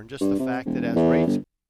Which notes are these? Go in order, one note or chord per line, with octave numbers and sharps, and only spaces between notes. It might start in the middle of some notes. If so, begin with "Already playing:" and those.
G2
C3
E1
E2
G1